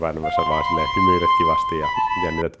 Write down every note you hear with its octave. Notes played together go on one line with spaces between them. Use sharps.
F5
C6
B5
C6
C6
B5
A5
B5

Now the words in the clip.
päivänä sä vaan silleen hymyilet kivasti ja jännität